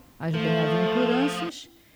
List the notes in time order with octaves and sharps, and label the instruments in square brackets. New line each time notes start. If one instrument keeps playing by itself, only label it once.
[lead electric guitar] F3 [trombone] A3